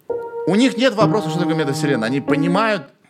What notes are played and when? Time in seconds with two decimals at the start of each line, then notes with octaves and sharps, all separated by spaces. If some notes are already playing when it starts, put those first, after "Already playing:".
0.10 A#4
1.01 D#3
2.28 C#4